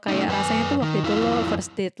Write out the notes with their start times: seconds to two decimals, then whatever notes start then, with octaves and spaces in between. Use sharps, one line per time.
0.08 A3 C#4 D#4
0.28 F#2 B4 G#5
0.82 D#3
1.04 F2 E4 F4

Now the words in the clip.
kayak rasanya tuh waktu itu lo first date